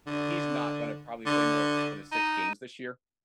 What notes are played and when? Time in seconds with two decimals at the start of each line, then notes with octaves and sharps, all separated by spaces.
0.07 D3
1.26 D3
2.12 D#4